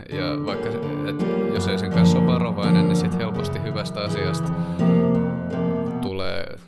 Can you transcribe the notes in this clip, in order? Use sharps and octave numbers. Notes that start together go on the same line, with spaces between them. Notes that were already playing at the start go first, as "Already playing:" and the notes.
D3
G3 A#3 C#4 F4
D3
G3 A#3 C#4 F4
F#2
D3 F3 A#3 C#4
F#2
D3 F3 A#3 C#4
F#2
C#3 E3
F#2
C#3 E3
F2
C3 F3 A#3
F2
C3 F3 A#3
B2